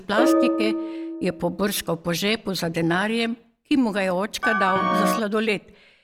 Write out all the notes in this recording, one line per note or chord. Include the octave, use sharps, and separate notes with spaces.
E4 A4 C#5 D#5
F#5 G#5 D6
F#3 A#3 D#4 C#6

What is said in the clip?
plastike, je pobrskal po žepu za denarjem, ki mu ga je očka dal za sladoled